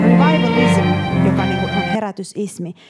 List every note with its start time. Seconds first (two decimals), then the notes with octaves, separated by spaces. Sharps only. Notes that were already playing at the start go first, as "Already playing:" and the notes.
Already playing: D2 D3 F3
0.20 A#4
0.48 G2 D3 F3 A#4
0.78 G5
1.07 F2 C3 G3
1.36 G5
1.65 F3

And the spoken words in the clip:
revivalism, joka niinku on herätysismi,